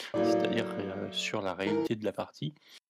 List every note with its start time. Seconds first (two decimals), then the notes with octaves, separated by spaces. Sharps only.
0.14 A2 F#3 A#3 D5
1.66 E3 A#4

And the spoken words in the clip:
c'est-à-dire sur la réalité de la partie,